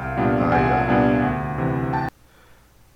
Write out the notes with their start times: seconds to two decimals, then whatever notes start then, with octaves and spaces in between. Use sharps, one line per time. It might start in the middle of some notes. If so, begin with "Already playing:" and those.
Already playing: C2 F5 G5
0.17 A#2 G3 B3 D4
0.52 C2 F#5 G#5
0.88 A#2 G3 B3 D4
1.22 D2
1.58 C3 E3
1.93 G5 A5